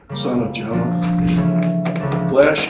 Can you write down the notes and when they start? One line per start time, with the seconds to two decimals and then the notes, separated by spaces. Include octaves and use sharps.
0.09 C#3 G3 A#3
0.70 A#2 F3 A#3 D4
1.36 C#3 E3 A3 C#4
2.00 C#2 C#3 F3 A3 D4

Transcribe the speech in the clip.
son of Jonah. Flesh